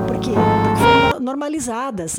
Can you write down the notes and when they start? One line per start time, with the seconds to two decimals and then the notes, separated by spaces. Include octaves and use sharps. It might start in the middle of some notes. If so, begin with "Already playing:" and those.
Already playing: A1 A2 F#3
0.36 G#1 G#2 F3 A3 A4
0.81 E1 D#2 C#3 A#4